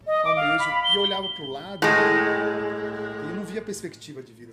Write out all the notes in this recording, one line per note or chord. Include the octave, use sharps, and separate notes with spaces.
D#5
D6
F5
B5
G7
A2 G#3